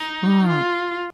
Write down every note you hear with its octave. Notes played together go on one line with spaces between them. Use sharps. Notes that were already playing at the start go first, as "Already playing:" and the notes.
Already playing: D#4
F4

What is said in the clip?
うん。